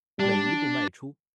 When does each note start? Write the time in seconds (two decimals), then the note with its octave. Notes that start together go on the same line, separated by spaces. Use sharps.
0.19 G3 D4